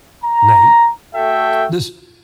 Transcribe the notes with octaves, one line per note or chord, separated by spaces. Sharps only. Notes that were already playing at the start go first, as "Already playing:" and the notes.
A#5
A3 F#4 A4 E5 G5